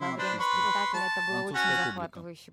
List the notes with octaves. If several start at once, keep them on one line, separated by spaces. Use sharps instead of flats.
E4 C6
D4 B4 C5
B4 C6 C#6
A5
C#4 F#4 F#5